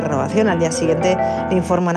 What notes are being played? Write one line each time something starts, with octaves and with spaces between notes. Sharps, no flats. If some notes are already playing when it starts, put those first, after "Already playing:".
Already playing: G2 E3 A3 C4
G2
C4
E2 C5
B4
E2
C5
B2 D5
A3 G5
A5
E2 E5 G5
E2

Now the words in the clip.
renovación, al día siguiente le informan